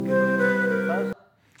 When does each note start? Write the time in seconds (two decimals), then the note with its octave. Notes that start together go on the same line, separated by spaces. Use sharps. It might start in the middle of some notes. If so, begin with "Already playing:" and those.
Already playing: C3 E3 G3
0.08 C5
0.39 B4
0.70 A#4